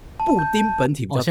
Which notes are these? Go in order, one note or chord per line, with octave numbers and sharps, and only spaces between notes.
A5
G6
A5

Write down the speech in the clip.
布丁本体比较扎实。